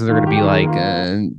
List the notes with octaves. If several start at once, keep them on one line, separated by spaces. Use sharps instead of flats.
D#3 F4
G4
D#3
G#4
A#3 F4